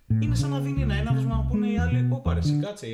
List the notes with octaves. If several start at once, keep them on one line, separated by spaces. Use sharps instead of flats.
A2
A#1
C#3
C#2
C3
C2
G#3
E2
B2
E2
D3